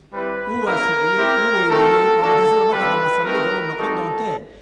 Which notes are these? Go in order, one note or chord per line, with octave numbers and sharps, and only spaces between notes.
G3 C4 E4 G4 B4
A#3 C#4 E4 A#4
C4 E4 G4
A3 C4 D#4 F#4 A4
A#3 D4 F#4 A4
G3 C4 F4 B4
A3 C4 D#4 F#4 A#4
G3 C4 D#4 F#4 A4